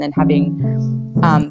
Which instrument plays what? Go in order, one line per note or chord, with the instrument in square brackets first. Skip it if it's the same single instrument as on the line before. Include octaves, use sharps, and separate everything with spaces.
[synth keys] D#3 F3 C#4
C3 A3
C3 D#3 E3 G#3 A3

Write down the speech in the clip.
then having um,